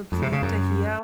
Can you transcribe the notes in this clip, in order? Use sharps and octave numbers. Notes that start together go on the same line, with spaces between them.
F2
C3
C#3
F#2